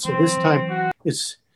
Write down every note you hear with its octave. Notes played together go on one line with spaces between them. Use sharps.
E3 F#3 C4
E3 F#3
F#4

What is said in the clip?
So this time, it's